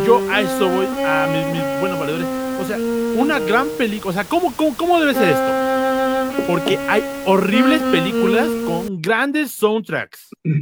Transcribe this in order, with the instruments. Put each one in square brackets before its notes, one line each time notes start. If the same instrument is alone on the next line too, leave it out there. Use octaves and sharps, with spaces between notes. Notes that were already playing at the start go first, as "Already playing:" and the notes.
Already playing: [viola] G3
C4
C#4
C#4
C4
A#3
D#3
C4
C#4
C4
C4
A#3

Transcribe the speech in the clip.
yo a eso voy a mis, buenos valedores. O sea, una gran película, o sea, ¿cómo, cómo, debe ser esto? Porque hay horribles películas con grandes soundtracks.